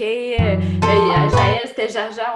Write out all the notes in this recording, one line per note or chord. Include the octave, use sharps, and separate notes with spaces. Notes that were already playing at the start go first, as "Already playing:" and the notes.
F#2 E3 F#3
F3 A4
D3
F#2 A#2 A4 B4